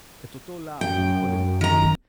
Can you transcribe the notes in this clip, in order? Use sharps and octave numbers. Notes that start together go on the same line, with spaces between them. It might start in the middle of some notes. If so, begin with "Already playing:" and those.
F#2 G5
D#3 A#5